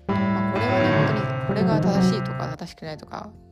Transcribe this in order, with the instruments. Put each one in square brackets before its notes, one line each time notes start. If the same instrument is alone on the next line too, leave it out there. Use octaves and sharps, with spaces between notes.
[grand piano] A2 [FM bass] G3
[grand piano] A2
F#3
D#3
D3
C3
[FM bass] G3
F#3
D#3
F#3
[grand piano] C3 [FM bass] F#3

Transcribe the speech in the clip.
まあ、これはね本当にこれが正しいとか正しくないとか